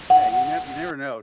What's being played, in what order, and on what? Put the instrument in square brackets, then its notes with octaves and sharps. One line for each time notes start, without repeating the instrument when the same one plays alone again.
[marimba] F#5